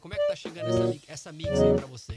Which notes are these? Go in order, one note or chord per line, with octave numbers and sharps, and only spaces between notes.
D5
A#2 F#3 D#5
E2 C#3 F#3 D5
D#5
D5